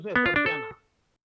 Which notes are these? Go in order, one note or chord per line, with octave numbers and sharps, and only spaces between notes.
B3
F4
D4
A4